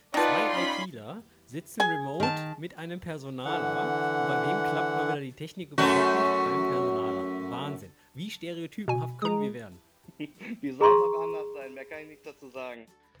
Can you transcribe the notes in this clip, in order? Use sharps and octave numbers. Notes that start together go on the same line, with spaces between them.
D#3 D#4 F4 B4 D5 F#5 A5
C#4 B5 C6
G#4 G#5
D#3 A5
D3 E3 F#5
F#2 A3 F#4
B2 G#5
G#3 A#5 D#6
G#4 A#5 C6 C#6